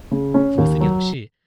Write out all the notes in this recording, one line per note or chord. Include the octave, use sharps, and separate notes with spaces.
C#3
C#4
D#2
F#3